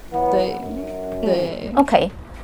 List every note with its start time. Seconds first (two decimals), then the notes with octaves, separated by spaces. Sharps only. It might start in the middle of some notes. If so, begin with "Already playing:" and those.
0.12 E3 F#3 B3
0.59 F#2